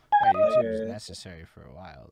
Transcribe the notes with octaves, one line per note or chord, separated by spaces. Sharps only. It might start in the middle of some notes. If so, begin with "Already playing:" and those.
G#5
G5
D#5